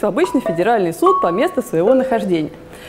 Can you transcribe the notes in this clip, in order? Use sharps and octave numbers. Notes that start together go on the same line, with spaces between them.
B5
E5
C#6
C5